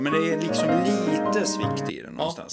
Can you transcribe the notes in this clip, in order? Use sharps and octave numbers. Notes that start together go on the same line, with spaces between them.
C#6
G#3 D#6
D#4
A#2 C#5
D#5
C4 F5
G#3
D#4
G3 C6
D#4
C#3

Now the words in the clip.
Men det är liksom lite svikt i den någonstans.